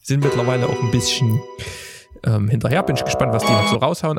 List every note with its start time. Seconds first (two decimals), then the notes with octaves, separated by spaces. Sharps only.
0.22 G#3 B3 F#4 G4 A4 F5 B5
2.67 C2
3.42 E3 G#3 C#6